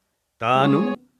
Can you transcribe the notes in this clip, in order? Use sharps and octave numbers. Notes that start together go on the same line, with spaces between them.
G3 G#3 G#4 C#5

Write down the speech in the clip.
తాను